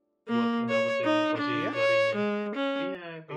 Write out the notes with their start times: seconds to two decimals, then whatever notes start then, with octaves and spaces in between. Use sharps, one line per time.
0.28 A#3
0.69 C#5
1.04 D#4
1.38 D4
1.75 C#5
2.15 G#3
2.55 C#4